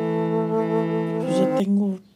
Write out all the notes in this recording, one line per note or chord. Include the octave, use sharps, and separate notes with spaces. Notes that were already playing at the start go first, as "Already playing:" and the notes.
Already playing: E3 A3
E3
D#3 C4